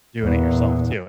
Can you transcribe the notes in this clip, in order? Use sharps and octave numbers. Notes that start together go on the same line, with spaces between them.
E2 A#2